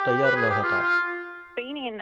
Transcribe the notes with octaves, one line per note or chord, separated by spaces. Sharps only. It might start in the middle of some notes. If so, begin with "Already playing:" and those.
Already playing: G4
B4
G#4
G4
F4
F4